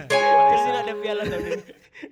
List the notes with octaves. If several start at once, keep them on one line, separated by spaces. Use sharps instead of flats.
G#3 C#5 G#5